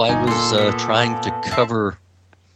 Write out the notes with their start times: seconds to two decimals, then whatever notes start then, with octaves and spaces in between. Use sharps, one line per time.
0.09 G1 D#4 G#5
0.27 A#2 A4 C6
0.58 B3 A4
1.51 C4 E5 A5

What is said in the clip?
I was uh, trying to cover